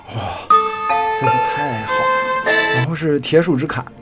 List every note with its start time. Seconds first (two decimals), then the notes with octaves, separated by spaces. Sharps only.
0.50 A4 D#6
0.89 F5 A5
1.24 B4 A5
1.88 C5
2.46 E4 A4 D#5 E5 A5